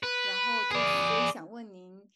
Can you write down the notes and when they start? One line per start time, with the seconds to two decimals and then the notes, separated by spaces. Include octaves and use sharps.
0.04 B4
0.71 G#4 D5